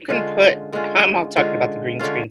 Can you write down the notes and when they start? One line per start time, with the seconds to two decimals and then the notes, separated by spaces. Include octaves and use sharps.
0.09 D3 G#3 C#4 F4
0.73 D3 G#3 C#4 F4
1.36 D3 G#3 C#4 F4
1.99 D3 G#3 C#4 F4